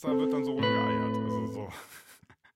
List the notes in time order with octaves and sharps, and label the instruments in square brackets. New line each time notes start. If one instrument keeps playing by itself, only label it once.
[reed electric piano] C4 A4
[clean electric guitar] A2 B4